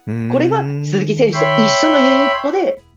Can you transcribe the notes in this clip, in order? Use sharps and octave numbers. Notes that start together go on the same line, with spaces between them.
C#5 E5 G5 B5 C6